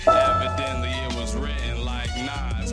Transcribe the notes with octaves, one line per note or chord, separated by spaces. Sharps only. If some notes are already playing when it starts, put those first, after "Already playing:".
E5 E6